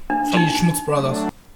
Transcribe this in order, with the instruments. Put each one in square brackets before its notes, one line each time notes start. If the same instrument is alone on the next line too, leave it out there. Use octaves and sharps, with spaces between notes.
[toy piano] D4
D#4
[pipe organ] F#3 A3 D4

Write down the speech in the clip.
die vermutlich. Schmutzbrothers.